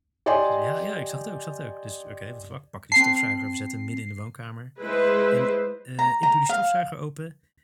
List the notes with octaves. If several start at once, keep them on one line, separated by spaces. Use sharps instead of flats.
G4 D5 D#5 G#5 C6
C4 A5 C7
G#3 E4 B4 C5
A#5
A#5
F5